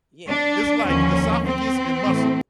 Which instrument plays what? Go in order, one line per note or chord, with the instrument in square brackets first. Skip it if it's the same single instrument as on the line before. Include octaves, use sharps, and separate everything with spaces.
[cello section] D4
D#2 D3 F3 A#3 C#4
C4
A2 E3 A3